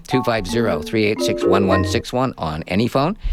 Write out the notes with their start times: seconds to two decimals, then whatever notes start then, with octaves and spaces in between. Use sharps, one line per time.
0.11 F#5 A5 C#6
0.49 A#3 A4
0.72 A4
1.16 C4 F4 D5
1.41 D4 F4 G4 G#4 A#4 C5
1.68 F#2 D#4 D#5 C6 A#6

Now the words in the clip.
250-386-1161 on any phone.